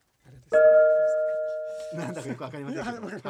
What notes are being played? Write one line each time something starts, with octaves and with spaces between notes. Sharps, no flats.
A#4 D#5 F6